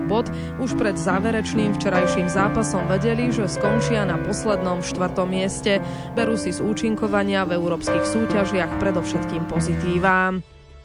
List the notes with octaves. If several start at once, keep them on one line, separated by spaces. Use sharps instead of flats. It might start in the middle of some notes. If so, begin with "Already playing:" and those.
Already playing: E2 C#3 E3
E2
C#3 E3
F2
D3 F3
F2 C5 D5
D3 F3
D2
C3 E3
C5
D2 B4 C#5
C3 E3
C2 B4 C#5
C3 F3
C2
C3 F3
G2 C5 D5
D#3
G2
D#3
G#2 C5 D5
F3
G#2
F3
E2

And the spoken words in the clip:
bod, už pred záverečným včerajším zápasom vedeli, že skončia na poslednom štvrtom mieste. Berú si z účinkovania v európskych súťažiach predovšetkým pozitíva.